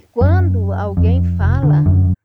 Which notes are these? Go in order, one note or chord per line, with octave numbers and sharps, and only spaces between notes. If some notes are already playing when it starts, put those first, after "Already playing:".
F#2
F2
F1
D3
F#2